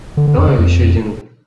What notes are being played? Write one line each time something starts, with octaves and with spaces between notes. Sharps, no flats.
D3
D3
F2
C#3
F2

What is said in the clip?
Давай еще один,